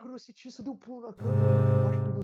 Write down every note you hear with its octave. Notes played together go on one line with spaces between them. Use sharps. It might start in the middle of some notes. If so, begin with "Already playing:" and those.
G#2 C3